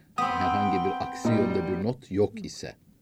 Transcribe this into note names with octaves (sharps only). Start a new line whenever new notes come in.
B3 C4 G5 D#6
A#2 G3 D#4